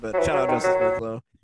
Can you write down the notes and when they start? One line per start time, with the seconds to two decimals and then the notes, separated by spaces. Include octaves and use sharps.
0.13 F#3
0.18 E3
0.33 F#3
0.48 D#3
0.63 F#3
0.81 F#3